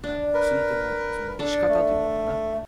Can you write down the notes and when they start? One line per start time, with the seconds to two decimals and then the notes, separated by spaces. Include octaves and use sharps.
0.04 D4
0.34 A#4 B4
1.39 D4 A4
1.68 A3